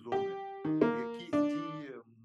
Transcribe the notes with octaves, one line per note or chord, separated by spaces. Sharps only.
G4
D#3
A#3
D4